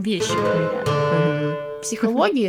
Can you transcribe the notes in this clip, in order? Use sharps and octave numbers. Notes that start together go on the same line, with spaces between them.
A3
F3
G#3
E3
D3